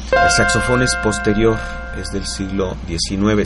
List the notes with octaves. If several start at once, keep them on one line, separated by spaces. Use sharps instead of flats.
C5 F5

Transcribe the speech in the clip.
El saxofón es posterior, es del siglo XIX.